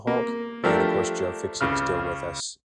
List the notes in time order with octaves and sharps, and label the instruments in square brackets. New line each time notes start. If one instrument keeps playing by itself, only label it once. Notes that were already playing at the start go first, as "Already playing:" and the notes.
[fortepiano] A#3
F3 A3 D4 G4 A#4
C#2 C#3 F6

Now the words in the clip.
Hulk. And of course, Joe Fixit is still with us